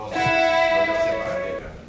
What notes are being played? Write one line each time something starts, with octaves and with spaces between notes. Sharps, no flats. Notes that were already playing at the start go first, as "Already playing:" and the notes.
E4 F#5
E5
E5
C#5
C#5